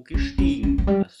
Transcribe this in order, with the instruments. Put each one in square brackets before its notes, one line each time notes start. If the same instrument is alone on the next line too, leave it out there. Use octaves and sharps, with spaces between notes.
[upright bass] C#4
C#4
C#4
F#3
G3